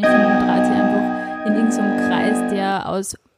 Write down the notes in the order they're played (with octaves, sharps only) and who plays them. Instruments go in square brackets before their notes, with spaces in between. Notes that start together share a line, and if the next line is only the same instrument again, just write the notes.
[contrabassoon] B1 [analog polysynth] D#5 G5 G#6
[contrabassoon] G1